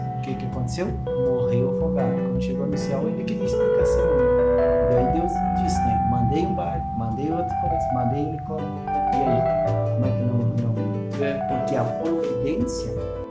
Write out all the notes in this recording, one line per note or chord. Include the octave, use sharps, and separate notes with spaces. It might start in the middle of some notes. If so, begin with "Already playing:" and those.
Already playing: B2 G3 F#5
G3
D2
F#3 B4
F#3
F#3
F#3
A3
A3
B2 B4
A4
B4
B1 C#5
B4
B3 B4
D5
A1 E5
F#3 F#5
G5
F#3 F#5
F#5
D2 G5
D3
G3
G3
F#2 F#5
G5
G1 E5
F#5
D3
G3
A1 G5
F#5
E3 E5
E5
A2 D5
G3
E3
G3
G3 E5
F#5
G3 E5
A3 B4
A1
F#2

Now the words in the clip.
O que, que aconteceu? Morreu afogado. Quando chegou no céu, ele queria explicação ainda. Daí Deus disse, né? Mandei um barco, mandei outra coisa, mandei um helicóptero. E aí? Como é que não. não... É. Porque a providência,